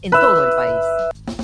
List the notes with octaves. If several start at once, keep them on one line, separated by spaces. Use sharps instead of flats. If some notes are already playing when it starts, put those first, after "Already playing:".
B4 E5